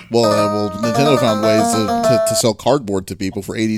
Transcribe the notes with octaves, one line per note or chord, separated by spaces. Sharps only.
D#4
D4
D#4
D4
A#3
D#4
D4
C4
A3
A#3
C4
A#3
A3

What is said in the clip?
Well, uh, well, Nintendo found ways to, to, to, sell cardboard to people for eighty